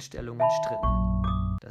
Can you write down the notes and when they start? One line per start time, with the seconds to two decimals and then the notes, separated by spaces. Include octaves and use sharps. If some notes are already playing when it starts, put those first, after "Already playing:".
0.18 D#3
0.40 E5 A5 B5
0.83 A#1 F#2 C#6
1.24 D6 D#6